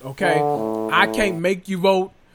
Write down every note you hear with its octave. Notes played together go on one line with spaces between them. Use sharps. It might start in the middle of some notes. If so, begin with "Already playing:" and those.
D3
A2
A2